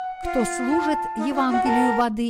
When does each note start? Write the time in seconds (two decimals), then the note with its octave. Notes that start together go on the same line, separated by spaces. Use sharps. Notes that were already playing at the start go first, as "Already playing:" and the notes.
Already playing: F#5
0.23 F4
0.71 A5
1.17 D#4
1.30 F#4
1.34 F4
1.49 F#4 F#5
1.66 A#4 A5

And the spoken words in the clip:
кто служит Евангелию воды